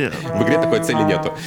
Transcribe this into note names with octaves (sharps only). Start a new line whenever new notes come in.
E3
D#3